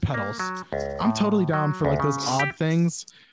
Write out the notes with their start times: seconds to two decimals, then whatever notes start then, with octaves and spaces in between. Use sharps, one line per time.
0.14 A#3
0.40 F#3
0.73 C#2
1.05 A2
1.53 F#3
1.85 D2
2.00 C#3
2.40 G4